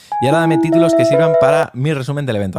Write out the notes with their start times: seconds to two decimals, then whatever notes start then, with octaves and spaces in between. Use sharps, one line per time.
0.12 G#5
0.31 E4
0.52 E4
0.72 E5
0.93 E5
1.13 B4
1.34 E5